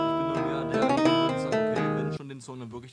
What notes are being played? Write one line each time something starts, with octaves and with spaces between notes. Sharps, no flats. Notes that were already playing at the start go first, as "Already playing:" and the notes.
Already playing: D#2 D#3 E4
D#2 D#3
A3
C4
C#4
D#4
D#2 D#3 E4
C4
A3
D#2 D#3 G#3